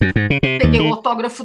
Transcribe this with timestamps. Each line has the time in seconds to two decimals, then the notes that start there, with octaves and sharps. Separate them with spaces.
0.01 F#2
0.16 G#2
0.30 C#3
0.43 C3
0.63 D#2
0.79 D#3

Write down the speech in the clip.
peguei o autógrafo